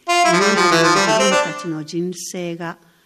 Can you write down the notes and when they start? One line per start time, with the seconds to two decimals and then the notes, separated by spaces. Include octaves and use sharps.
0.09 F4
0.25 E4
0.33 F3
0.40 G3
0.56 F3
0.71 E3
0.84 F3
0.95 G3
1.07 A3
1.19 C4
1.31 D4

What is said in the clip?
今までの自分たちの人生が